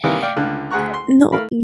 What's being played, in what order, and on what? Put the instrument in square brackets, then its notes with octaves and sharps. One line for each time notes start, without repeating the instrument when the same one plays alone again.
[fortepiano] C3 D#3 E3 G3 A#3
D5 F5 G5
C#2 D3 F4 F#6
D2 G#4 F#5 A#5 C#6 F#6
C6
A3 A#4 F5 B5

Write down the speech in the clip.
não,